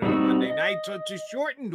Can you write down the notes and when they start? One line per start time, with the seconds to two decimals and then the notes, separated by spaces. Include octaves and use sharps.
0.02 G3 C4 D#4 F#4 E6
0.46 D#5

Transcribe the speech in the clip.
on a Monday night, so it's a shortened